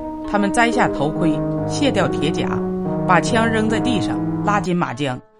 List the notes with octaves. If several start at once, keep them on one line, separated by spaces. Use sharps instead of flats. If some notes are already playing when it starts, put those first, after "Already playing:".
Already playing: D#4
D#4
G#3
D#3
G#2
F#3
F#3
D#3
G#2
G#2
E3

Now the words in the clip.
他们摘下头盔，卸掉铁甲，把枪扔在地上，拉紧马缰。